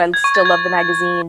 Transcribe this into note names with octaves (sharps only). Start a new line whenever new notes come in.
G#6
C#6
A6
G#6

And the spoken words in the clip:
I still love the magazine.